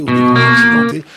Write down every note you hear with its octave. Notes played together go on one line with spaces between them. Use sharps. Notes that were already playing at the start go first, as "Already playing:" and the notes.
B2
A#3